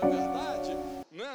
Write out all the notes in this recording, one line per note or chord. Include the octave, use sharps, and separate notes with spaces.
F#3 C#4 D4 D5 F5 F#5